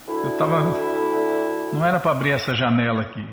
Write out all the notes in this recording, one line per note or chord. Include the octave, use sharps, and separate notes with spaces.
D2 E4